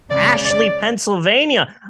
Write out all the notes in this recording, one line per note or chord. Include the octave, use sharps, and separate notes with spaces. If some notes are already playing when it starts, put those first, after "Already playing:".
C#3 G#3 C#4 D5
D5